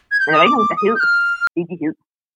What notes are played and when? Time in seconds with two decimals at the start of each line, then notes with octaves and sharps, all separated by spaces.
0.11 G#6
0.20 G6
0.33 D#6
0.45 D6
0.58 D6
0.77 D#6
0.95 G6
1.00 F6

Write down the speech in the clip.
Men der var ikke nogen, der hed det, de hed.